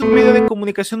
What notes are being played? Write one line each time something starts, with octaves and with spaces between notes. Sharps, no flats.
A3
B3
A3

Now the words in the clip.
un medio de comunicación